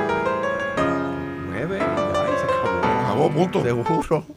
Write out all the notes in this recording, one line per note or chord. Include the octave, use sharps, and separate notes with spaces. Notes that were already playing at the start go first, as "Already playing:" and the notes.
Already playing: A2 E3 G3 G4 G#4
A#4
C5
C#5
C#5
F#2 C#3 F3 D#5
G2 D3 F3 E5
D5
D5
C5
C#5
C5
A#4
B2 G3 A4
A4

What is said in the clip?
pues, pues, pues lo mueve ya y se acabó. Se acabó, punto. Seguro,